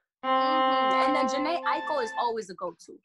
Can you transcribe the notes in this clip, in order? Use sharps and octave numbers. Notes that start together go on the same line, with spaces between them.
C4
A5